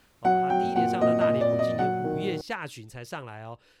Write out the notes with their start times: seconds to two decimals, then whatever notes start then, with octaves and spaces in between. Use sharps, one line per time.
0.25 F#3 F#5
0.50 F#3 G5
0.76 A#2 F#5
1.01 A#2 D#5
1.21 D#5
1.28 A#2
1.41 D5
1.53 A#2
1.59 D#5
1.79 F#3 F#5
2.04 D#3